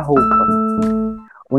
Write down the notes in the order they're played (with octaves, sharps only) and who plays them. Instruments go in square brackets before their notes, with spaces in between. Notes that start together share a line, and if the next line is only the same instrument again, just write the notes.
[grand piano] A3 E6
E6
A3
A3